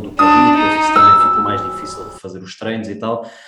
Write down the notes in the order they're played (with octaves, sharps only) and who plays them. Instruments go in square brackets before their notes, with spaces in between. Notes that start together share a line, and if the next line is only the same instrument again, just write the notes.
[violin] D4 [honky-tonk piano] D#6
[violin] D#4
[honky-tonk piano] E6